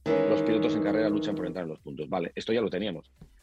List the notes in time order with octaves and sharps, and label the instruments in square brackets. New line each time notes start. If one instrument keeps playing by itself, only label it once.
[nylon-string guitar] D#3 E3 G#3 C#4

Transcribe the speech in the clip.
los pilotos en carrera luchan por entrar en los puntos. Vale, esto ya lo teníamos.